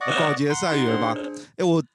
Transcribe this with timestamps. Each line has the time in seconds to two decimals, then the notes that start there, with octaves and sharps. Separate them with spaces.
0.01 D5 D#5 F#5 C#6
0.50 F#5 A#5 C6
0.72 D#4 G4 D#5
0.88 D4 G#4 C5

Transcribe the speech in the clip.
广结善缘吧？哎，我。